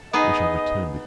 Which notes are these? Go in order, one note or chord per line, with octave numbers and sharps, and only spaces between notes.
B3 D#4 G#4 D#5